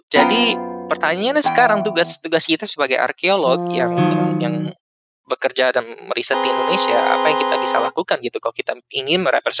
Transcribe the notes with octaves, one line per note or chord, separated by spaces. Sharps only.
F#2 B3 F4 C5 G5 A#5
E2 E3 G5
F3
D#3 F#3
C4 G#4 B4 A#5 C6